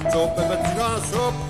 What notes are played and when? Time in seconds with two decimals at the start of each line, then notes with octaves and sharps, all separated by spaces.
0.05 E5
0.24 E5
0.42 E5
0.60 F5